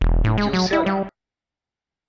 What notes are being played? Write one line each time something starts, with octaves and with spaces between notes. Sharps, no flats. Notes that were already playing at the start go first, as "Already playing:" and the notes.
E1
A2
G#3
F#3
E4
G3